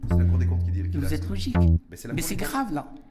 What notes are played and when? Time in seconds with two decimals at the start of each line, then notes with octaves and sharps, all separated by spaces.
0.11 F2
1.55 F2
1.65 E2